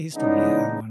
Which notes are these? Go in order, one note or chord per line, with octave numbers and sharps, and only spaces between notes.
C#3 E3 G#3 B3 D4 D#4